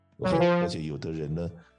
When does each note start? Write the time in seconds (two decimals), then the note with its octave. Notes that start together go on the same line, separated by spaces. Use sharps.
0.24 F#3
0.31 E3
0.39 F3